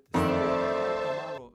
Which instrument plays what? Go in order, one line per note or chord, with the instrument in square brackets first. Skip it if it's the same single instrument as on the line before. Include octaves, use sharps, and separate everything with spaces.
[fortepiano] F2 [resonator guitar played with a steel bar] D#3 D4 [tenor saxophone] A3 [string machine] C5 E5 A5